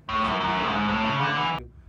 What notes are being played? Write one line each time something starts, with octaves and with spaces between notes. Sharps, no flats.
A2
F#2
F#2
A2
G#2
A2
C#3
D3
E3